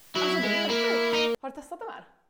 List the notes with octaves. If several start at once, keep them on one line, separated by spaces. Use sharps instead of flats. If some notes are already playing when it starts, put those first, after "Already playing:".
F#3 E4
G#3
A#3 E4
D#4